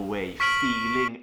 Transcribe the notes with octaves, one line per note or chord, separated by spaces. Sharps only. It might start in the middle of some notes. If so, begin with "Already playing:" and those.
C#6 F6 B6 D7 F#7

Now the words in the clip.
way, feeling